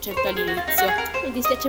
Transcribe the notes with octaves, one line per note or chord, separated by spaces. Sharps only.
C#5
C5
A#4
G#4
F#4
F4
D#4
F#4
G#4
A#4
C5
D#5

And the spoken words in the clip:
scelto all'inizio. Mi dispiace